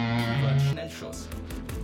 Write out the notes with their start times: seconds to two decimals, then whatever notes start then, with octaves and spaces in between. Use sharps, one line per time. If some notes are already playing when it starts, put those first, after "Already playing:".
Already playing: A#2
0.34 C#3